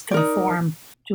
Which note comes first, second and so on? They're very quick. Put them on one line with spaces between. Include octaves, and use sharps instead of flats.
D5 A#4 D#4